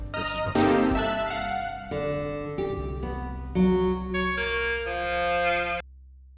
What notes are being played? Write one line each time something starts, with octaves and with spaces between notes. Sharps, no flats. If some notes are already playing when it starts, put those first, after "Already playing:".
D#5 A#5 D#6 F6
A#3 C4 D#4 G4 A4
E5 A5 F#6
F5 F#5
D3
G4
B3
F#3
C#5
A#3
F3